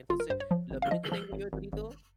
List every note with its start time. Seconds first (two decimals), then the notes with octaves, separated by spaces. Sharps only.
0.09 G1 F4
0.20 A#4
0.30 G2 C5
0.40 C#5
0.51 F3
0.70 G#1
0.82 F5
0.91 F3 D#5
1.12 F3
1.32 G#1
1.53 G#1
1.73 G#1